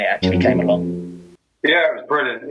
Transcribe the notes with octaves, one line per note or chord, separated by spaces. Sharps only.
F#2
F2
B2
F2